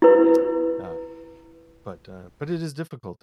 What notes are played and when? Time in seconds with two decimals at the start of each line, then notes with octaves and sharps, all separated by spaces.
0.02 E4 B4